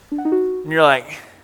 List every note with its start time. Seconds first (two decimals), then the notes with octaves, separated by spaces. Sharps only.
0.12 D4
0.18 F#5
0.25 D#4
0.32 F#4